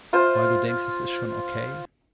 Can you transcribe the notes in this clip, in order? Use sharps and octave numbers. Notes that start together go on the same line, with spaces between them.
F4 C5